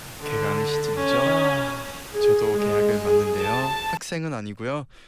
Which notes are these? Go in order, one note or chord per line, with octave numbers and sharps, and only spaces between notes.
D3
C#4
G#4
G#3
G#4
A5